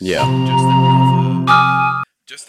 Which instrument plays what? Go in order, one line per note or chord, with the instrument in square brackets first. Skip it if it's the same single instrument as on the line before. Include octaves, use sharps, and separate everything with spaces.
[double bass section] C3 F3 [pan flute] A#5
[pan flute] G#5 [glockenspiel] D6 D#6 F6